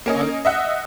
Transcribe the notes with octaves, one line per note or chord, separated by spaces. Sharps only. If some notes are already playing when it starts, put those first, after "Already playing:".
A#3 C#4 D#5
D#5 E5 F#5